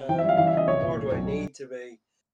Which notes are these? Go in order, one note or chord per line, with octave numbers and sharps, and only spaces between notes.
E3 G5
E5
G3 F5
E3 F5
E5
C#3 D#5
C2 C#5
A#2
A3
B1
G3